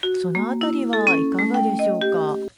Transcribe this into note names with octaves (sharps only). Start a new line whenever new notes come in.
F#4
A#3
E4
A4
C#4
A3
G5
D#5
G4